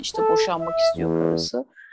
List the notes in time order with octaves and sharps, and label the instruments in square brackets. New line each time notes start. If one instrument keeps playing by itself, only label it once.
[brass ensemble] A4
E5
E2